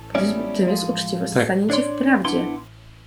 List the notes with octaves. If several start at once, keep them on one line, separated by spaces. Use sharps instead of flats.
G3 G#3 B3 C#4 E4 D5
F3 G#3
D4 C#5 D5 C6
B3 D4 E4 C6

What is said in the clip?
tym jest uczciwość, Tak. staniecie w prawdzie.